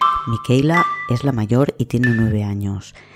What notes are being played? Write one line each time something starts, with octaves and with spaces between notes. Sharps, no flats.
C6 D6 E6
D6 B6
A6